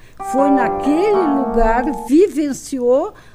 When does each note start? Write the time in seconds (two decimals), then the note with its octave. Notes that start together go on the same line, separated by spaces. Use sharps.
0.20 G4
0.38 G3 D5
0.60 G2 F3
0.84 G#4 D#5
1.13 A3 A#3 F#5
1.63 G#5 A5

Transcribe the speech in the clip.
foi naquele lugar, vivenciou,